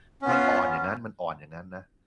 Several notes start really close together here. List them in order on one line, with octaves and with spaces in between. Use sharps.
C#4 B3 F4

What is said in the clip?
มันอ่อนอย่างนั้นมันอ่อนอย่างนั้นนะ